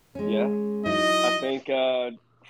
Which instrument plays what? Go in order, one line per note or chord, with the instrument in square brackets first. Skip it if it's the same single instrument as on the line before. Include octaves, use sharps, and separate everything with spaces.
[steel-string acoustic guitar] G#3 C#4
[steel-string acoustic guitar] F#3 D#4 E4 [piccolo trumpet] D#5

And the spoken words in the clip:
yeah, I think uh